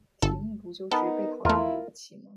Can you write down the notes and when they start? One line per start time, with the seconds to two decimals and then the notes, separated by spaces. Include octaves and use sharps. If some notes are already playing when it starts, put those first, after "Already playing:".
0.22 G1 A4
0.92 B3 D#4 A4 A#4
1.45 E2 A3 E4 F4 A#4